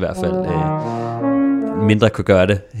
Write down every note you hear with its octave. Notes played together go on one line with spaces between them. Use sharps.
F#3
D#3
A#2
C#4
A3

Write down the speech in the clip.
hvert fald. Øh, mindre kan gøre det,